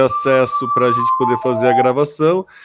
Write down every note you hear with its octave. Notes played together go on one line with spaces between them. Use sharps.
D6
D6
D6
D6
C6
A5
E5
G5